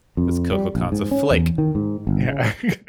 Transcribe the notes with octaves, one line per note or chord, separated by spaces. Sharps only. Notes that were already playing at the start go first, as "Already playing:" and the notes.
F2
G3
A#1
G#2
C#4
E2
D#3
G#2
G1
C#3